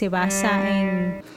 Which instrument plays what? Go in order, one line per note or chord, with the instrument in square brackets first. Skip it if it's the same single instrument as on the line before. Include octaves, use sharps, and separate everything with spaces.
[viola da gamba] G3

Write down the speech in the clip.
basa en,